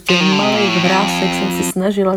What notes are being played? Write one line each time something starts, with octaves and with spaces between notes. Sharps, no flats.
F3
D#3
D3
C3
A#2
A2
F2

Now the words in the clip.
těch malých vrásek jsem si snažila